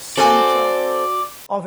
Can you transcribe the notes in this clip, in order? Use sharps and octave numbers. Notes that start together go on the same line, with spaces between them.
C4 F#4 A4 D5 G#5